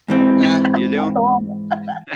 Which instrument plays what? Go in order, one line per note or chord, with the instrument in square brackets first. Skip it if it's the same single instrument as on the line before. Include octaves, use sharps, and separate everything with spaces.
[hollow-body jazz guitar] G#2 E3 C4